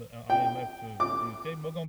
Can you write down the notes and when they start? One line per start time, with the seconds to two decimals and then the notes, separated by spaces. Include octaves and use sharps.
0.30 G5
1.00 D6